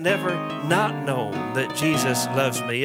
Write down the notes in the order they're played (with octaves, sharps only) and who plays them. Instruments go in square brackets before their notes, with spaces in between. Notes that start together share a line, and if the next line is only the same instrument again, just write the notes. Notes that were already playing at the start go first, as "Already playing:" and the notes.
[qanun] D#3 G#3 C4 C#5
D#5
E5
D3 G3 A#3 D4 F5
F#3 B3 D#4
D5
D#5
B2 F#3 A#3 E5
D#5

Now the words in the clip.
never not known that Jesus loves me.